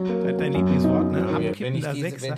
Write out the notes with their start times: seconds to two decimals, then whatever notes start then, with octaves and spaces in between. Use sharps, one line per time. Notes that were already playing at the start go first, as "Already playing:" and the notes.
Already playing: F#3
0.09 A#3
0.24 F#3
0.39 F#3
0.54 F#2
0.70 B3
0.84 D#4
1.00 D#4
1.15 F#3
1.30 D#3